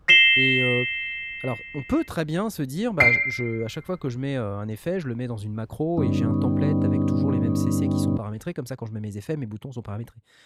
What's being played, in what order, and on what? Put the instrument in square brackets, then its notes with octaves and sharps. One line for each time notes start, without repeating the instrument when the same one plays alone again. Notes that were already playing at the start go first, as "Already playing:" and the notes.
[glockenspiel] A#6 C7 E7 G7
[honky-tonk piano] C7 D7
[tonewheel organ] G2 D3 G3 B3 C#4 D#4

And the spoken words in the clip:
Et alors, on peut très bien se dire, bah, je- à chaque fois que je mets euh, un effet, je le mets dans une macro et j'ai un template avec toujours les mêmes CC qui sont paramétrés. Comme ça, quand je mets mes effets, mes boutons sont paramétrés.